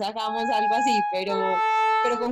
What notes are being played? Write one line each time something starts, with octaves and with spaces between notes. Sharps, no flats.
G#5
A4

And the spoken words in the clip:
hagamos algo así, pero, pero con